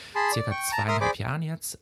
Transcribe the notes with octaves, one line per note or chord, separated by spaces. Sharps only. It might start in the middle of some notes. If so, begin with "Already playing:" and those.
G#4 A5 B5 C6
D5
G5 C#6
A5 A#5
A#4 E5 C6 D#6 F6
G#4 C5 D5 B5 D6